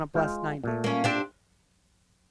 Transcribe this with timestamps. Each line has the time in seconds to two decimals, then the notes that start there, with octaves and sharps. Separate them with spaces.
0.14 G#3 F4 C5
0.64 A#2 A3
0.84 A#3 C#4
1.04 C4 D4 G4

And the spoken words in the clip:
a blessed 90.